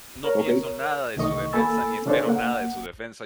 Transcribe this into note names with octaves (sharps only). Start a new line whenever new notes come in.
A#4 C#5
C2 D#3 A3 D#5 C#6
A#3 A4 G#5 B5 E6 A6
C#3 C#4 D4 A4 C5
A#3 F#5